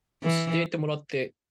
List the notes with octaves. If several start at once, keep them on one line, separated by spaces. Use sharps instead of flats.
E3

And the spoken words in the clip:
教えてもらって